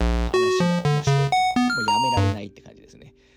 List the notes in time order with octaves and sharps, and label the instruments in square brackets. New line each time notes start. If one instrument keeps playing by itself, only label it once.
[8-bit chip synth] A#1
F#4
F3
D3
C#3
F#5
B3
F6
A#5
G2